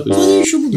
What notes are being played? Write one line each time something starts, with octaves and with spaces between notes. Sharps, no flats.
G2